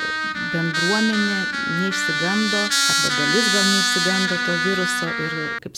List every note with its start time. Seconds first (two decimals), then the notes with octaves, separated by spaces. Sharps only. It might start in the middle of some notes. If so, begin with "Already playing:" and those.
Already playing: D#4
0.35 D4
0.74 D#4
1.13 D4
1.53 C#4
1.91 D4
2.71 C#4
3.10 B3
4.27 B3
5.07 A#3